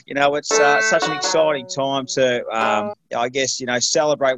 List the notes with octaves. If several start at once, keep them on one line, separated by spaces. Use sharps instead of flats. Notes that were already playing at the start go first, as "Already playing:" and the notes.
A3
F#4
F#3
G#3